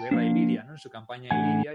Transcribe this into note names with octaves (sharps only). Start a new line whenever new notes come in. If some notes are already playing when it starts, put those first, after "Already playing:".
Already playing: G5 A5
F3 A#3 D4
A2 E3 A3 D4 F#5 G#5